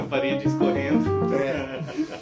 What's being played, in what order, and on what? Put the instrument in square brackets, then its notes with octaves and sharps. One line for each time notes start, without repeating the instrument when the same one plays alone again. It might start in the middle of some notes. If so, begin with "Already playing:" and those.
[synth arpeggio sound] C#3 [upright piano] C#4
[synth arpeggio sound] G#3 D#4
[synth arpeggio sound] C#3 [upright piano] D#4
[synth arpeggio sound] G#3 D#4 [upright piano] F4
[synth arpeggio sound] G2 [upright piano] C#4
[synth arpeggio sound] F3 A#3 [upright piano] D#4
[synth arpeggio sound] G2 [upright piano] G4
[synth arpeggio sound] F3 A#3